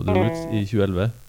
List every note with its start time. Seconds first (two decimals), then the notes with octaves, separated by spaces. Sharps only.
0.08 G#3
0.15 F#3
0.22 E3